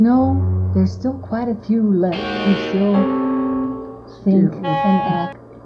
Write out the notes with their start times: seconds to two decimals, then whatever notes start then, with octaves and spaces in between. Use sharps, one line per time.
0.16 F#2
2.14 D#2 G#3 A#3 F#4 G5
2.94 C4 C#4 G4 A4 C#5
4.64 C#4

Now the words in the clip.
know, there's still quite a few left who still think Still. and act